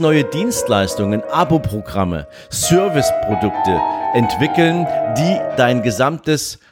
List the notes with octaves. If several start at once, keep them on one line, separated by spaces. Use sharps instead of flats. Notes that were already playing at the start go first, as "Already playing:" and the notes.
Already playing: B4
A#4 C5
A#4 C5
B4 C#5
C#5 D#5
C#5 D#5
D#5 F5
E5 F#5
F#5 G#5
G5 A5
G#5 A#5
G5 A5
F#5 G#5
F5 G5
F5 G5
E5 F#5
D#5 F5
D5 E5
C#5 D#5
C#5 D#5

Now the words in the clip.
neue Dienstleistungen, Abo-Programme, Serviceprodukte entwickeln, die dein gesamtes